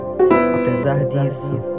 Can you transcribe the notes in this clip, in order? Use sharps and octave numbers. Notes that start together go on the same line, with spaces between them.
F#4
B3 E4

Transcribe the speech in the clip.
Apesar disso,